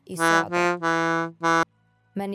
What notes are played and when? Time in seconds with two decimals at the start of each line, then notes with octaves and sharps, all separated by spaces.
0.17 E3
0.49 F3
0.80 E3
1.43 E3